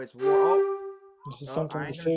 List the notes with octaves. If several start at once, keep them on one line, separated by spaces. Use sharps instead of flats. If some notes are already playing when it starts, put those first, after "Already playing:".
G4